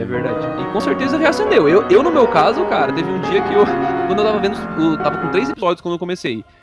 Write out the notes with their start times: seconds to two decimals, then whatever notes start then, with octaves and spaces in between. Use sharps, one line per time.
0.14 D#3 B4
0.29 D#5
0.36 D#3
0.43 D#5
0.58 F#3 C#5
0.80 F#2 C#5
1.02 B2 C#5
1.24 C#2 B4
1.46 C#2 C#5
1.69 B2 D#5
1.91 D#2 C#5
2.05 B4
2.13 D#2
2.20 A#4
2.35 G#3
2.57 G#3
2.79 C#3
3.01 F#3
3.23 D#2 G#4
3.38 F#4
3.45 D#2
3.53 F#4
3.67 C#3 F4
3.82 F#4
3.89 F#3
3.97 F4
4.11 D#2
4.34 D#2
4.56 F1
4.78 F1
5.00 F1 F#4
5.22 C#3 G#4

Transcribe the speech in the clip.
é verdade. E com certeza reacendeu. Eu, eu, no meu caso, cara, teve um dia que eu. Quando eu tava vendo. Eu tava com três episódios quando eu comecei.